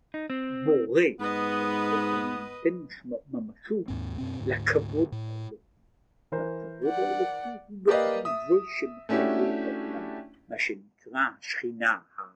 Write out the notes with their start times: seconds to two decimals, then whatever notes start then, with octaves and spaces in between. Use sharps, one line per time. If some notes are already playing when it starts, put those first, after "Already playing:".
0.14 D#4
0.30 C4
1.20 G#2 B3 B4 D#5
3.88 D#2 G#2 C4
4.18 F#2 B2 C4
4.39 D2 G#2
5.12 A2
6.32 E3 A#4 C5
6.85 D5 F#5
7.88 A#3 G4 B4 D5 D#5 F5
8.25 E5 D#6
9.09 A3 C#4 D4 E4 F#4 G4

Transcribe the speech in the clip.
בורא או על כל פנים נותן ממשות לכבוד האלוקי והכבוד האלוקי הוא, זה שמחיה את העולם מה שנקרא השכינה